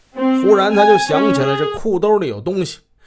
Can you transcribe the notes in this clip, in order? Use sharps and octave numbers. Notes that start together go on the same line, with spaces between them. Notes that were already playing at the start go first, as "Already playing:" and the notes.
C4
G#5
C#4
G#4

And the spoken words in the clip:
忽然他就想起来，这裤兜里有东西，